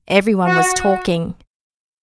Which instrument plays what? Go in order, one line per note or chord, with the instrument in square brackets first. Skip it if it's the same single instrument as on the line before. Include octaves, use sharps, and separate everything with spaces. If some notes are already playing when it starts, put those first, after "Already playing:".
[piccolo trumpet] F#4